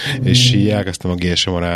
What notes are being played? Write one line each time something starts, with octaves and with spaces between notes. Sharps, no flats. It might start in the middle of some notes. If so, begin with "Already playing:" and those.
C#3
C3
B2